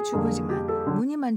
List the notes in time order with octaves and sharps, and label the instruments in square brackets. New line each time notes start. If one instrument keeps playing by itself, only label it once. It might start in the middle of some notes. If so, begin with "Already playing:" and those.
Already playing: [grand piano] G#4
[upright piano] F2 D3 G3 A#3
[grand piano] G4
A4
[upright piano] D3 F#3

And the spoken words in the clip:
주부지만 무늬만